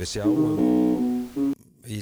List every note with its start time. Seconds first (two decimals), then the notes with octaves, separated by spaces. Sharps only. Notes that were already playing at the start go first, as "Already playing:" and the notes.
0.24 G#2
0.36 D#3
0.57 B1
0.96 B2
1.36 C#3